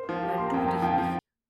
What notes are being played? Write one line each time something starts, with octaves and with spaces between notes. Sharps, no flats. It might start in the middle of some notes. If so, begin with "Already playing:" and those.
Already playing: A#4 C5
F3
G4
A#3 C6
A#5
F2 G5
F2 A#5
F3 G5
F3